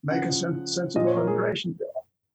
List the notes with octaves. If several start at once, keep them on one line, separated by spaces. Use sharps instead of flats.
C#3 F3 F#5
A#2 F3 D#5
C#5
A#4
G#4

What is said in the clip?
make a sen- sensible immigration bill.